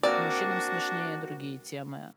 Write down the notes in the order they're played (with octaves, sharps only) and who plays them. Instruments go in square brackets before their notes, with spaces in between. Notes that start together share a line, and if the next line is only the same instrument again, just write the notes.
[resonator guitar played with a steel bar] A#3 C4 [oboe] D4 [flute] F#4 [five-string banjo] D5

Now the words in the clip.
мужчинам смешнее другие темы.